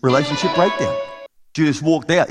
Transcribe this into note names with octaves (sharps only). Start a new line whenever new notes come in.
D4
D5
B4
E4
C#5